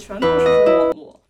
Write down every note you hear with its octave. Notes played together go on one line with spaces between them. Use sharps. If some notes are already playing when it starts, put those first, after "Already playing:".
E2 B4
D#5
E4